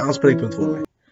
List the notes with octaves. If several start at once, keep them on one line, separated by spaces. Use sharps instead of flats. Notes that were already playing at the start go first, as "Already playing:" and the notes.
Already playing: C#4
E3
D#3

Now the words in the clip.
aanspreekpunt voor mij.